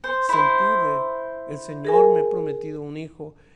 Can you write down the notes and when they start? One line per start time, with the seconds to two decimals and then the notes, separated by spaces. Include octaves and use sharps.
0.04 C5
0.29 E4 C5
1.85 G#4 A#4 G#5